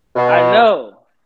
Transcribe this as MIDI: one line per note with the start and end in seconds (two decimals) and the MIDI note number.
0.16 0.55 47